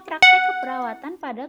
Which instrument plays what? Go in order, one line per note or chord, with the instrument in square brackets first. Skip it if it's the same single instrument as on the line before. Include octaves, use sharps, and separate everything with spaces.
[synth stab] F#5